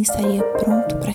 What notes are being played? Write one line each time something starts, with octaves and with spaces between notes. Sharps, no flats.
D5 F5
C5
A#4 D5
C5 D#5
D5 F5
C3 D#3